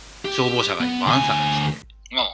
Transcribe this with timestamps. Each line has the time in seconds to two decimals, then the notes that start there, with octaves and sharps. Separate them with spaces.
0.25 G4
0.81 B3
1.07 D2 G#5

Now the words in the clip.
消防車が、ワンサが来て、